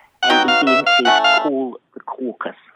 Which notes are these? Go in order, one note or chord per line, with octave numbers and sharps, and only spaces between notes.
F#5
F#3 B3 D#4 F#4 G5
F5
E5
F5
A3 C#4 E4 F#5
F5